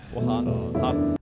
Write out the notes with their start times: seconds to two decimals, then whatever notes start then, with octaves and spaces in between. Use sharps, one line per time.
0.18 E2 B2 A3
0.46 E2 B2 A3
0.74 F#1 E2 E3 A3 E4
0.89 D4